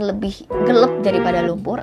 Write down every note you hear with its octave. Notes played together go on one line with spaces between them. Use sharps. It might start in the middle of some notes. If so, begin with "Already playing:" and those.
E3 F#4 B4
A#3 G4 A#4